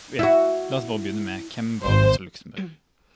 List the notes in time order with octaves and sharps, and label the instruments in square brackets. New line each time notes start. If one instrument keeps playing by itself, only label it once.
[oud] E4 F#4
[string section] G#1 C5